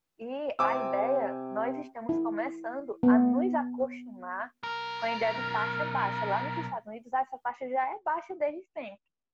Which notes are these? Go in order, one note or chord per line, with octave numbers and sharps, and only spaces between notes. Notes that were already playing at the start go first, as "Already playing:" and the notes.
C3 G#5 D6 E6
E4
B3
B1 A#4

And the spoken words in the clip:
E a ideia, nós estamos começando a nos acostumar com a ideia de taxa baixa. Lá nos Estados Unidos, essa taxa já é baixa desde sempre.